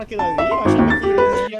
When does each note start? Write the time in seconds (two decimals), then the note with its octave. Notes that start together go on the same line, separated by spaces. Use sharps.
0.19 A5
0.38 E5
0.51 C6
0.65 G#1
0.79 D#2
0.90 A6
1.03 G4
1.18 B4
1.33 B4